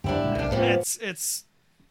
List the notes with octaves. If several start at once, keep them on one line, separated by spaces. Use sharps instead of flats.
F#2 D3 F#3 D4 E4 G4
A#2 D3 G#3
B1 C3 D#3 D4
F2 A2 F3 A#3 B3